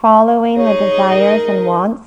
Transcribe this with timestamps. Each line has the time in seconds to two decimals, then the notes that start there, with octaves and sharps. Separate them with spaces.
0.58 D#4 G#4 C#5 D#5
1.17 A#4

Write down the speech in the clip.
following the desires and wants